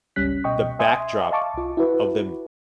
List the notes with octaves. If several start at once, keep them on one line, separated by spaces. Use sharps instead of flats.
G1 C#2 G3 C#4 F#6 B6
B2 D#5 G5 C#6
D#5 E5 G#5 C6 D#6
D#5 F5 A5 C#6 D6
C2 F4
E4 F#4 B4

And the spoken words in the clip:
the backdrop of them